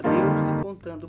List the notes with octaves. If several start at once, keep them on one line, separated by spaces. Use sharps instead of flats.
F2 D#3 G3 A#3 F4
D3